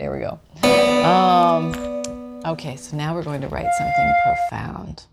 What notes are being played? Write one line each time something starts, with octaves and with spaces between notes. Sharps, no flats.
B3 D5
F5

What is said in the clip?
here we go. Um, okay, so now we're going to write something profound.